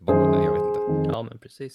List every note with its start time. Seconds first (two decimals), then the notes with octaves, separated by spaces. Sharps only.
0.08 F#2 D#3 G#4 C5
0.87 F2 D#3